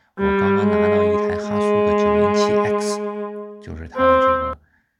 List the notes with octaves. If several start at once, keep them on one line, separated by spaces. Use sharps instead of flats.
G3
G#3
G#3
C4